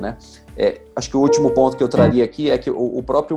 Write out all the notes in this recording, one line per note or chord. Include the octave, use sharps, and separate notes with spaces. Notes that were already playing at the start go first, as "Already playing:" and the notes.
A#4
G2 D#3 E5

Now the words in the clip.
Né? É, acho que o último ponto que eu traria aqui é que o, o próprio